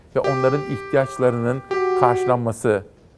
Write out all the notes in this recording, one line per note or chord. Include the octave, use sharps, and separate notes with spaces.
G4
F#4 G4